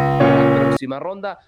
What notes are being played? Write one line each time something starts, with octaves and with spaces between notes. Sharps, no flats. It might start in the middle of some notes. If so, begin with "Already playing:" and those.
Already playing: C#2
A#2 C#4 C#5